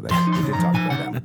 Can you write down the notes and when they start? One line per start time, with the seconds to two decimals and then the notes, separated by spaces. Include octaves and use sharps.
0.11 F3 C6
0.27 D#4
0.33 C6
0.43 C#3
0.53 A#5
0.59 F3
0.74 D#4 G#5
0.90 C#3 F#5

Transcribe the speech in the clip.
that we did talk about them. But